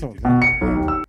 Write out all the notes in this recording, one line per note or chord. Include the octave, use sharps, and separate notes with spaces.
B2
C#7
B1
D#2
E6